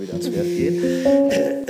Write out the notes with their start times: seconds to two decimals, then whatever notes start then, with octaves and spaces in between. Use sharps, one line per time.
0.12 F3
0.37 F3
0.59 F3
0.83 C4
1.05 C#4
1.29 C#4